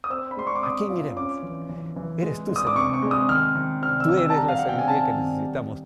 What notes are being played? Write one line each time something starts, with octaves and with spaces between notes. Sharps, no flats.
D#6
C4 E6
B5
G#3 C6
C#6
D6
C4 D#6
F4
C#4 D6
E3
E3
E3
G#3
G#3
D#6
D6
C3 C#6
C#6
G#3
D#6
D#3 F6
D#3
C3 F6
E6
D#3
E6
A5
G3 A#5
F5
C3 F#5
G5
G#5
D#3 A5
D#3
G3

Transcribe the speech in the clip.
¿A quién iremos? Eres tú, Señor. Tú eres la sabiduría que necesitamos.